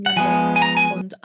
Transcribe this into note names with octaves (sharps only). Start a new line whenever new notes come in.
F#5
F3 G#3 B3 G#5
G#5
A#5
G#5